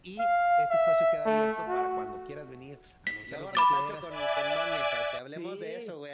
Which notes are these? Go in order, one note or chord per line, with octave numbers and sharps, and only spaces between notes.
F5
E5
A3
F#4
B6
B5 D6 A6
D5 E5 G#5 D6 F#6